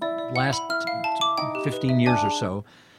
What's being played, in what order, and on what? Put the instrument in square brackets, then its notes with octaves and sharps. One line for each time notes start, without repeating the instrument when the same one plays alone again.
[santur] E4 [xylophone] D5
[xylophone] D5
F#5
B5
[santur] E4 [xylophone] F6
[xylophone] F5
A5
D6
[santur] D#4 [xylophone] G5
[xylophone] G4
B4
E5
[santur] D4 [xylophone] G#5
[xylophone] G#4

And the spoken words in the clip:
last 15 years or so